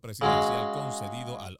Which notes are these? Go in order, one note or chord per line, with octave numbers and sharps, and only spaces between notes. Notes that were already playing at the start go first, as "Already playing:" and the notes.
C#3 F#3 G#3